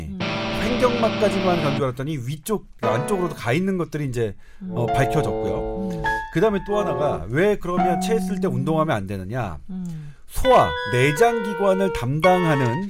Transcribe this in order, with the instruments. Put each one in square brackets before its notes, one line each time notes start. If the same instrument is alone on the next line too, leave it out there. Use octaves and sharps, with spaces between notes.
[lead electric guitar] A2 G3
[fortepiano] F#3 A3 B3 F#4 B4 D#5
[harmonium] A2
[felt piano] F5
A5 G#6
[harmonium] E2 F3 F#4
[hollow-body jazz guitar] F#3 F5 F#5
[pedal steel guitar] B4
[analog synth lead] G#6
A#4
[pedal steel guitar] A4 C#6 [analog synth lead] A#5